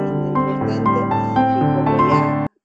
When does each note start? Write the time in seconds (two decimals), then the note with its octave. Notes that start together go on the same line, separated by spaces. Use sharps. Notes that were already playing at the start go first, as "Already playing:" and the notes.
Already playing: D3 G3 C4
0.10 D3
0.35 C4 C6
0.61 A2
0.86 G3 C6
1.11 A2 A5
1.36 C4 G5
1.61 D3
1.86 A3 A5
1.99 C6
2.11 D3 C6